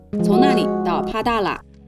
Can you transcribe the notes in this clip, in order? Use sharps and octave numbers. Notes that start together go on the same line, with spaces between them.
G#3
F3
G#3
F#4